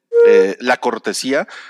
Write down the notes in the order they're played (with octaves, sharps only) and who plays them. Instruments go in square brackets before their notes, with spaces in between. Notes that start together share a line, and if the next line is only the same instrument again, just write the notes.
[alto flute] A#4